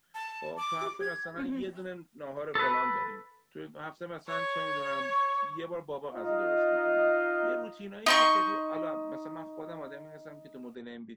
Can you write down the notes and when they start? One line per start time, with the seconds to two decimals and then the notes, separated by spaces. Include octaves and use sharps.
0.15 A5
0.57 D6
1.01 G#6
2.55 A4 B4
4.28 C#5
5.12 C#6
6.11 D#4 F4 D#5
8.06 D#4 C6 C#6